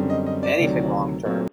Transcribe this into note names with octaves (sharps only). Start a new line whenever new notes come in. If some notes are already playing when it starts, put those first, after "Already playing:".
Already playing: F#2 D3 G3 C4
D#5
D#5
D5
D2 C3 D#3 F#3
A#2 F#3 A3 C4